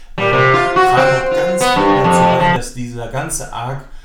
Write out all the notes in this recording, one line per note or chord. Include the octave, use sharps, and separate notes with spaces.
G3
C3
F4
F#4
C4
F4
B3
G2
F2
F3